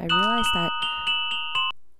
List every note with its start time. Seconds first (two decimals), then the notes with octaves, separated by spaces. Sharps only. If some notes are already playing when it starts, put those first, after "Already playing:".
0.09 A#5 D#6 F#6 E7 F#7
0.38 G7
0.46 E7 F#7
0.82 F7 G7
1.07 E7 F#7
1.31 F7 G7
1.55 C6 E7 F#7